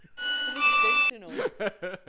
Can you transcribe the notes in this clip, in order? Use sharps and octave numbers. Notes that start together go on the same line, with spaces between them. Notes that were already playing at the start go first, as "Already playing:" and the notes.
F#6
D6 E7